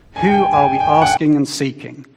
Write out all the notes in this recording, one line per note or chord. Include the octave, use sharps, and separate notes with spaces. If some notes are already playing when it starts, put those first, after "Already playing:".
G#5
G5
G#5
G5
F#5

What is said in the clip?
Who are we asking and seeking?